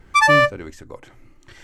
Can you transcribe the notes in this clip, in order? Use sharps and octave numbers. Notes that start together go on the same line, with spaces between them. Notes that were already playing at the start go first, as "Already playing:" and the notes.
D6
A5
D5